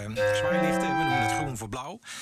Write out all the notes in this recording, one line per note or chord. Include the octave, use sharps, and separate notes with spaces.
G#2 C5
F#3 E4 G5
A2 F#5